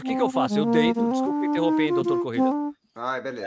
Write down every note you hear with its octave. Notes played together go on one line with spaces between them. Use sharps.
C4
C4
G#3
A#3
A#3
C4
D4
D#4
F4
F4
C4
D4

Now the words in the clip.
O que, que eu faço? Eu deito. Desculpa interromper, hein, doutor Corrida. Ah, beleza.